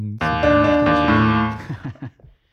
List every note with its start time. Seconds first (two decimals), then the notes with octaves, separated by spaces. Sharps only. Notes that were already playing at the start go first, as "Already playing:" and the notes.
0.21 D#2
0.43 D4
0.64 D4
0.86 D#2
1.08 A2